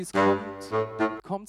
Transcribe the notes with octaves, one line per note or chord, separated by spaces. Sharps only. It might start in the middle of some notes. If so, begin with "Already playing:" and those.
G2
A2
A2